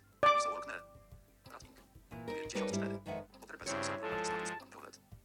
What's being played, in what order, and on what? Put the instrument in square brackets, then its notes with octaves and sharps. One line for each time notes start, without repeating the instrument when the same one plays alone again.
[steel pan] D5 D6
[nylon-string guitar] A#2 E3
D#4 A#4
G3 A3 D#4 A#4 B4 C#5
G#2 G3 E4
F2 D#3 G#3 B4 E5 F#5
[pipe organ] G2 C#3 C4 [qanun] E4 C#5
[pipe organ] F3 G#3 [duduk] A4 [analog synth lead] A5